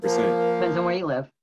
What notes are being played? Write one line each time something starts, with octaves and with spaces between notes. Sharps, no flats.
F3 A#3 A#4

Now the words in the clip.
percent Depends on where you live.